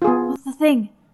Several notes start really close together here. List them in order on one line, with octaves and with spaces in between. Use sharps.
F4 G#4 B3